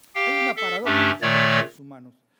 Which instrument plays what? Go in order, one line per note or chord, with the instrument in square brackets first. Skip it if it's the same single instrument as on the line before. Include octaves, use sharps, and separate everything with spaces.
[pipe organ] G4 F5 G5
A4 E5
G2 A3 C#4 D4 G4
A#2 D#3 A3 C#5 D5